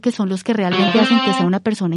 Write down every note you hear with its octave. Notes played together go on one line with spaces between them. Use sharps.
F#3
F4
F3
A#3
C4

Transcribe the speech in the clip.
que son los que realmente hacen que sea una persona